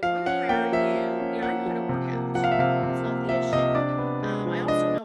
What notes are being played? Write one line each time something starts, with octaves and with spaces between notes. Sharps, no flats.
F3 F5
C#4 F#5
A#3 G5
F3 E5
F3
C#4
A#3 F#5
F3
C3
A#3
F3 F#5
F5
E5
C3 F5
C3
A#3
F3 E5
C3 D#5
D4 D5
B3
G#3
F3
D4 D#5